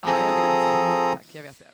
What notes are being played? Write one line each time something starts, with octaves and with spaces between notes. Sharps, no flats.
F3 C4 G#4 A4 A#5 D#6